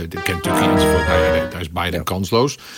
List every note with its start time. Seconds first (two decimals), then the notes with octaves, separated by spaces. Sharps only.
0.17 G4
0.45 D#3 F3 G3 B3 D#4 E5 F5
0.76 D#2 A#4 G#6
1.06 B1 B3 C#5